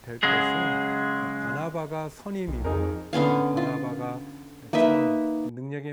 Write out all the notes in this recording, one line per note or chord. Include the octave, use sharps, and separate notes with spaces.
C#3 F#3 G#3 G#4
B1
F2 D#4 G#4 A#4
D3 B3 C#4 F5
F4
A#3 D#4 B4 E5